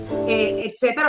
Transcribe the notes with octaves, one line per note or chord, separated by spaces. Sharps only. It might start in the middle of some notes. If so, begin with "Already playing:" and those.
Already playing: A2
A3 D4 G4